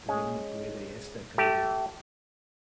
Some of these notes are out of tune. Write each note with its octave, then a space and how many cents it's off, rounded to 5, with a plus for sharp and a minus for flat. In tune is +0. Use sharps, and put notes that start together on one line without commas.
G#3 +0 C#4 +0
A3 +0 G4 -25